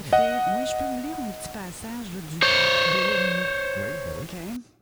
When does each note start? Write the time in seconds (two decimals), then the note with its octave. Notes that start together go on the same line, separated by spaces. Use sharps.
0.13 D#5 F#5
2.42 C5 C#5